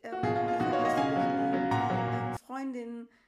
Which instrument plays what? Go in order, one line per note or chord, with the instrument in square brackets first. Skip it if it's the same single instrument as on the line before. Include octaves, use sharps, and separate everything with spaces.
[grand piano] F#4
B2 F4 G#4
F4
A#3
F4
B2 D#4 F#4
C#5 F5
A#3
D#5 F#5
C#3 F5 G#5
F#3 B3
C#3
F#3 B3
A#2 F#5 A#5
F#3 A#3
A#2